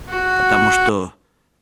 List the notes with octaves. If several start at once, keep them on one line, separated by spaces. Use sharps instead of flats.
F#4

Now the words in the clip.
потому что